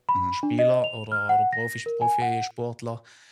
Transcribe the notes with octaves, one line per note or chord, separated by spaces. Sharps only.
B5
D4
D#5
F7
F6
F#5
A#6
A#4
G#5
F#5